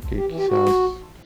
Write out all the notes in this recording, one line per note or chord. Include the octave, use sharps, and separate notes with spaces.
G4
E3
G4
F#4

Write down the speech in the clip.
que quizás,